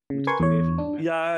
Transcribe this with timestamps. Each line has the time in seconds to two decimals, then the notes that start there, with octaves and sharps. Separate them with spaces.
0.10 C#3
0.27 A#4 B4 G#5 C6 C#6 G#6
0.40 E2 C#5
0.78 D4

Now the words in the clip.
moet ik toch even noemen. Ja,